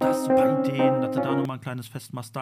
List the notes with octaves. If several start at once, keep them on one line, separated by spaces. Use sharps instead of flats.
C4 D#4
C4
C#4
C4 D#4
C#4 F4
A#4